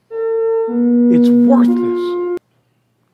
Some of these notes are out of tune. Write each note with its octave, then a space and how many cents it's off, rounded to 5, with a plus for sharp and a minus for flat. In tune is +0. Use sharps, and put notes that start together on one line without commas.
A4 +45
B3 -45
F4 +20